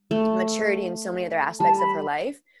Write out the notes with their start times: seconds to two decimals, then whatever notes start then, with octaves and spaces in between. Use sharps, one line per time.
0.11 A3
1.60 G3 A5
1.79 B5